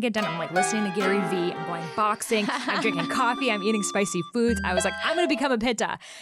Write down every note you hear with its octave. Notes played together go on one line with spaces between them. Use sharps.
G3 A#3 E4 D#5 F5
E3 G4 F#5 G#5
A3 C4 C#4 E4 G4 G#4
G4 A#4
C#4 F4 D6
D#2 G3 G6
E5 G#5 C6